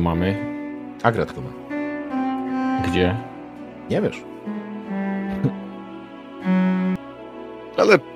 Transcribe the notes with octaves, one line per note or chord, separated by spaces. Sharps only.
D4
D4
C4
C4
G#3
G3
F#3